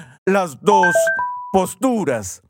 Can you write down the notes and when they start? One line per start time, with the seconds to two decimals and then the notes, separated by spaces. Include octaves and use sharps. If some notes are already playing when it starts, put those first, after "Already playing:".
0.71 A5
0.83 G6
0.95 E5
1.07 G6
1.19 B5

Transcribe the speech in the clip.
las dos posturas.